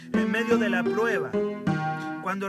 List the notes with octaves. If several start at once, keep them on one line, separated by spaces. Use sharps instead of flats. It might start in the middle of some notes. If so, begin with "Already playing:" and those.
A3
A#3
G4
G#3
D#3